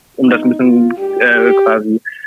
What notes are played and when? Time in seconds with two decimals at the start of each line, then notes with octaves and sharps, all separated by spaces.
0.24 G2 D3 G#3 D#4
0.61 F4
0.96 A#2 G#3 D4 G4
1.34 G4